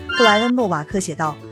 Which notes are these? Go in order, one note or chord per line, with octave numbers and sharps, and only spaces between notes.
C6 F6 G6 A6